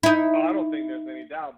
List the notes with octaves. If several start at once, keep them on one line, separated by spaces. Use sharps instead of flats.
D#4 E4